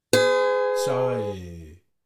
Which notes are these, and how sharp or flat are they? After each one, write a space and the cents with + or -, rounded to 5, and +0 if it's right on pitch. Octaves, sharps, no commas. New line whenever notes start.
G#4 +0 C5 -45